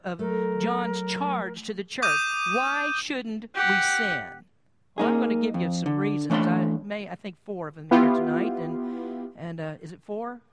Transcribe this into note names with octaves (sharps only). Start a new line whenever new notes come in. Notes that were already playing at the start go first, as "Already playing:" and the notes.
F#3 A3 A#4
D6 D#6 G6 D#7
G4 F#5
A#3 D#4 G#4
F2
D3
E3 A3 D4 C#5 B5 C6
B3 E4 F4 G4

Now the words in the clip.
of John's charge to the church. Why shouldn't we sin? Well, I'm going to give you some reasons. I may, I think, four of them here tonight. And and uh, is it four?